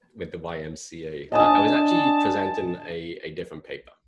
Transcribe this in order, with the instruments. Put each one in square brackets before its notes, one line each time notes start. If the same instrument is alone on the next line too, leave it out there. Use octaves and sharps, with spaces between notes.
[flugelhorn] D4 [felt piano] D#5 G#5 D#6 [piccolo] A5